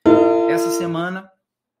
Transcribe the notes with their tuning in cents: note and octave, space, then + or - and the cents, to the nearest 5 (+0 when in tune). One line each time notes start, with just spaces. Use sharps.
F4 -45 A4 +45 D#5 +0